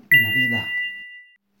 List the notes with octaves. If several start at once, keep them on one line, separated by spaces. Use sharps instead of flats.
B6 F7